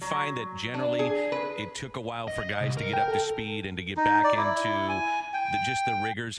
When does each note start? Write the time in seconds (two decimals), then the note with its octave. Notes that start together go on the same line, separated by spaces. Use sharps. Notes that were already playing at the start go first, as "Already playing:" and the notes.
0.01 F#3
0.74 D4
0.99 G#4
1.32 B4
2.28 D#5
2.61 C2
2.77 A#4
2.93 G5
3.08 A4
3.97 D#4
4.24 D5
4.37 E4
4.89 G#5
5.33 G5